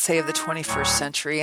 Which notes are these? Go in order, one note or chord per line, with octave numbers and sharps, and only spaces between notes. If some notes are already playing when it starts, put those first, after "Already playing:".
D#4
D2 A2 F#3 C#5 C#6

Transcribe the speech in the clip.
say, of the 21st century,